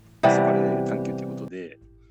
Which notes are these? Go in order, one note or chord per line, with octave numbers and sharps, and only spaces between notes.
C3 E3 G3 B3